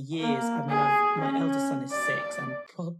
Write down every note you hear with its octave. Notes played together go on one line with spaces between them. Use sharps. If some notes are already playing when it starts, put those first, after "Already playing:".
A#3
G#4
C#4
D5